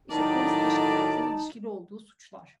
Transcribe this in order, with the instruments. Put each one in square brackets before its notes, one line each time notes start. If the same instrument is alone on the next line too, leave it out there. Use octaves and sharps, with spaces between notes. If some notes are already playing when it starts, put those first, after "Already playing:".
[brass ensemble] A2 D3 F#3 [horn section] D#3 D5 [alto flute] D#4 [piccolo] A5